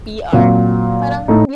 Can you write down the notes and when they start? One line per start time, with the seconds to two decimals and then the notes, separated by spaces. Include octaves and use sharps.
0.32 A#2 F#3 C4
1.28 A2 A3 D#4